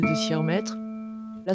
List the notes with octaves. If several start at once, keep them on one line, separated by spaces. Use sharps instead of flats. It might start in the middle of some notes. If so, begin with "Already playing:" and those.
A3 E5 E6 C#7 D7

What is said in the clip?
de s'y remettre. Là,